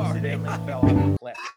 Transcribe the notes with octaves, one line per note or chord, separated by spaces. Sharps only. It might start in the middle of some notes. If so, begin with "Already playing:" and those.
Already playing: A2 E3 A#3 D4
G2 D3 G3 D4
D4